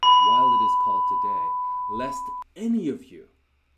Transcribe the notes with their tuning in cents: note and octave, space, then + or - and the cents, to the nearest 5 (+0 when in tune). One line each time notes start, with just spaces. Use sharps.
B5 +15